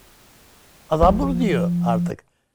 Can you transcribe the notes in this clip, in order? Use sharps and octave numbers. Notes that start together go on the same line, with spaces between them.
F3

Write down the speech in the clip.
Adam bunu diyor artık.